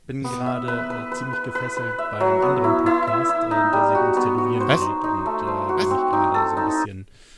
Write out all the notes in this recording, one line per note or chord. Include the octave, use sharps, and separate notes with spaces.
B3
E5
B4
B4
B4
B4
B4
B4
E5
F#3
B3
E4
E4
E5
E4
D#4
G3
F#4
B3
F#4
C5
D#4
D#4
A3
C5
F#4
C4
D#4
A4
D#4